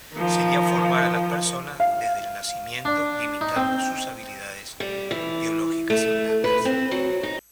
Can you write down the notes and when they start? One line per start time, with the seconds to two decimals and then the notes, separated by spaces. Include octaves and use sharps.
0.14 D#3 F3
1.80 F5
2.85 D4
3.41 D#4
3.56 C4
4.80 G3
5.11 E3
5.90 A3
6.44 B4
6.65 C4
6.91 F#3
7.23 D#4